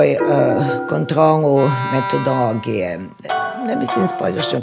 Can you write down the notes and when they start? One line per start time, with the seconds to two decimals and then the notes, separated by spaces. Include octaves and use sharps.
0.17 D#4 F4 A4 B4 D5
0.49 C#4
0.68 B4
1.55 G3
3.29 A3 G4 F#5 C#6
3.88 F4 F#5 C#6
4.39 F#3 F4 D5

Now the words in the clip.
uh, kontrolu metodologije, ne mislim spoljašnju